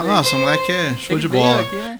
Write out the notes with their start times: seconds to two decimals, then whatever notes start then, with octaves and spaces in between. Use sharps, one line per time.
0.23 C5
1.43 C#5